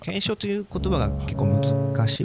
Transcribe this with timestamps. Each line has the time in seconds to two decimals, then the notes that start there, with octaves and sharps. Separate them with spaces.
0.73 F#1 C#2
1.32 A2 C#3